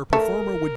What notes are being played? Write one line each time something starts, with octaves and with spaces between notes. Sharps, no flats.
A3 A#4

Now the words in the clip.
a performer would